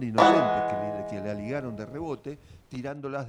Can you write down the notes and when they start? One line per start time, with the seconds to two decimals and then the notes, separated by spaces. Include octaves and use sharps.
0.18 E3 G#3 F#5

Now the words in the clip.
de inocentes que le, que le ligaron de rebote, tirándolas